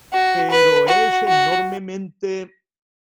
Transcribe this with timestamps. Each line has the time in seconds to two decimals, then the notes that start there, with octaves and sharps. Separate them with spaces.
0.13 F#4
0.50 B4
0.88 F#4
1.27 F#4